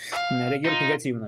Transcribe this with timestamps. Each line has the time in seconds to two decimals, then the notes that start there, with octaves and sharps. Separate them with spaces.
0.12 F5
0.65 D#4 F4